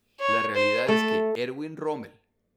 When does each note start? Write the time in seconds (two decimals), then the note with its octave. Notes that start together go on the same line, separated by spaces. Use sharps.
0.21 C#5
0.55 C5
0.88 A3 A4